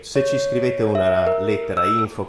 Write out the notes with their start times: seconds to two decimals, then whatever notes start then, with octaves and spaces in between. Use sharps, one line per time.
0.16 C#5
0.95 E5
1.27 A#4
1.77 E6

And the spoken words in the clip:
se ci scrivete una lettera info